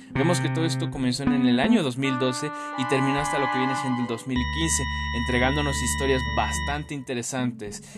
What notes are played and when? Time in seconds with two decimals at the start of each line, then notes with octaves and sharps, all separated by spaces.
0.15 C3
1.27 B3
1.64 A3
2.04 D4
2.75 G#5 B5 C6
4.36 D2 B5 A#6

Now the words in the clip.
Vemos que todo esto comenzó en el año 2012 y terminó hasta lo que viene siendo el 2015, entregándonos historias bastante interesantes.